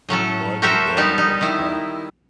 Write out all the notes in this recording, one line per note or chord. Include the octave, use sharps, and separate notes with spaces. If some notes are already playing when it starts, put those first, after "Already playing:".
A2 F#3 C#4 A4
F#4 G4 A4 A#4 C5 E5
G3 B3 D#4 G4
D#4
D#3 E4